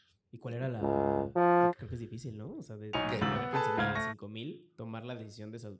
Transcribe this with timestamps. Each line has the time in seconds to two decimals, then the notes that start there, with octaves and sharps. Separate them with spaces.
0.81 C#2
1.36 F3
2.93 B1 D#4 C#5 G#5 C#7 F7
3.21 D#1 G#2 C#3 E6 A6 F#7
3.35 B3 F#5
3.53 G#4 A4 B4 A5
3.77 C#2 G#2 F5 F6 G#6
3.95 A3 C#6 A#6